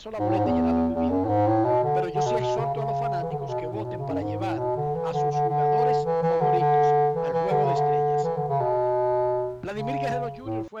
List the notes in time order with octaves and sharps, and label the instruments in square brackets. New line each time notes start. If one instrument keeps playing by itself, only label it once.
[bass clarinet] G#2
A2
G#2
E2
E2
F#2
A2
G#2
A2
B2
D3
D3
B2
B2
C#3
C#3
E3
D3
C#3
B2
B2
A2
B2
C#3
F#2
G#2
A2
B2
D3
E3
D3
D3
D3
E3
E3
D3
D3
E3
E3
D3
C#3
D3
E3
D3
C#3
B2
C#3
A2